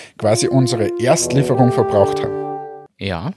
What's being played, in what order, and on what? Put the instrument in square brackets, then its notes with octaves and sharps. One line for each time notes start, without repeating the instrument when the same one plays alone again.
[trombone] F4
[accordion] E2 B2
[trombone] A3 [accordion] G4
[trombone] D3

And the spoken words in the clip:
quasi unsere Erstlieferung verbraucht haben. ja.